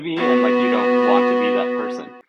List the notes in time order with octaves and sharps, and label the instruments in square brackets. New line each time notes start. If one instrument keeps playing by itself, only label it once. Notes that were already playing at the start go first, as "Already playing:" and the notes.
[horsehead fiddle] B3 F#4